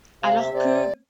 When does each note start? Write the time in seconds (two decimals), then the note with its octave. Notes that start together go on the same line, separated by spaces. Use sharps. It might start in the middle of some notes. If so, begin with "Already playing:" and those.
0.23 C3 F5
0.38 E5
0.53 C3 D5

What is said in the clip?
alors que